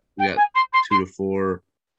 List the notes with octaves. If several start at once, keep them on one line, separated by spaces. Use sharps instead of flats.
G5
G#5
C6
C6
C6